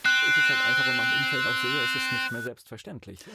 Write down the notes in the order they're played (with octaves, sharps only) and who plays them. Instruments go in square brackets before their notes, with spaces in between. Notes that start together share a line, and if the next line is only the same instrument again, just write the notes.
[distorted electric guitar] C4 [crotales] F#6